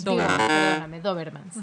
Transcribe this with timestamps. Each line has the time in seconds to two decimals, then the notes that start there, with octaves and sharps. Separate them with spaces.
0.18 F2
0.28 F#2
0.38 A2
0.49 D#3